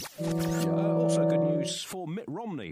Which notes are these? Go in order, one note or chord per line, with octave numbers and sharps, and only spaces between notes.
E3 F#3 D5